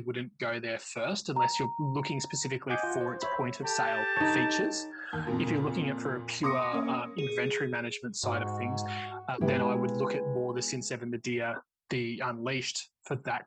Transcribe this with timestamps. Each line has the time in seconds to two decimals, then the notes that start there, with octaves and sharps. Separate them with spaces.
1.36 A#5
2.70 D#5 F#5 G#5 D6 G6
2.83 F4
3.01 C5
3.22 C5 C#5 E5 B5
3.64 G4 A4 A5
4.16 D#4 C#5
5.13 D#2
5.27 F2 A#2
6.43 C6 D6 D#6 A#6 C#7
6.72 A#3 C#4
7.18 G#4
8.24 G#2 F#4
9.41 G#3 B3 E4 G4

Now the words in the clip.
wouldn't go there first unless you're looking specifically for its point of sale features. If you're looking at for a pure um, inventory management side of things, uh, then I would look at more the Cin7, the Dear, the Unleashed for that